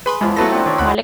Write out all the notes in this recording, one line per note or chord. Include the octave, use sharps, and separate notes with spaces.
G#4 B4 B5 C6
E2 F3 G#3 E4 F4
F#3 A3 B3 A4 B4 A5 A#5 A#6
C4 D4
D#3 C#5 D5 E5
D2 F#5 B5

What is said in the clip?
¿Vale?